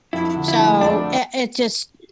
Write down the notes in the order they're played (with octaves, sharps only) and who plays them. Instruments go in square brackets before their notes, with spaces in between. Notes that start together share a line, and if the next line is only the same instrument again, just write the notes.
[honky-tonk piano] F2 [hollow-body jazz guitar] E4
[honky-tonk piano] D3
[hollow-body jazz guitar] E4
[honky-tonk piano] A3
[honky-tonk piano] F2 [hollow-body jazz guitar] D4